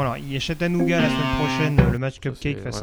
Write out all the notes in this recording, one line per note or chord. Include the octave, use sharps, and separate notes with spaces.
C4 F4
C3 A#3
C2 E3 F#3